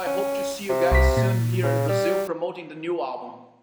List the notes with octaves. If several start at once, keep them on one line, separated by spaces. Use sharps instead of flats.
C#4
C3
C2 B6
A#2
C#3
G3